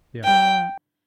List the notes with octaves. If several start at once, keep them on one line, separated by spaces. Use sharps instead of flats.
G5